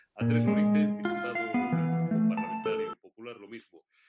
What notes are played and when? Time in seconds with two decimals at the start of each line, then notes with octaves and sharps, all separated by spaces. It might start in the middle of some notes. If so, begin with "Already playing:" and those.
0.21 A#2
0.48 G#3
1.05 F4
1.35 F5
1.54 B3
1.72 E3
2.11 A3
2.37 A5
2.66 A4